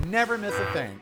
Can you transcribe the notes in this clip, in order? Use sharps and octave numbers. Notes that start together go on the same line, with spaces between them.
F#2 A2 B4 G6